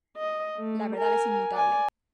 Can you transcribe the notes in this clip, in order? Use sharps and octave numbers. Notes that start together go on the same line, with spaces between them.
D#5
A3
A#4 G#5
D5 G#5